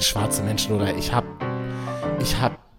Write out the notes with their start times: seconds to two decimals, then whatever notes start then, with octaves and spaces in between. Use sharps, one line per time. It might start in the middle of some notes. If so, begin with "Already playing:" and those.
Already playing: C5
0.16 G2 D3 G3 C4
0.78 F#2 D3 A3 D4
1.40 B2 G3 C4
1.87 D5
2.02 E2 D3 G3 D5
2.18 C5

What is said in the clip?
schwarze Menschen oder ich habe ich hab